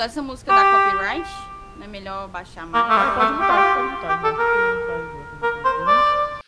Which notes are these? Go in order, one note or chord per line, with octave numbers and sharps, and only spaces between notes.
G4
A#3
A3
G3
A3
G4
F4
G4
G4
A4
A#4
A#4
C5
D5